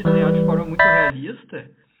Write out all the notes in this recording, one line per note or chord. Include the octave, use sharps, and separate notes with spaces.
E3 G3 B4
D5 E5 B5 G6 A6 B6